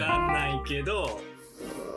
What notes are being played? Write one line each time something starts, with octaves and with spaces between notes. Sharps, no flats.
F4
G4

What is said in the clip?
かんないけど、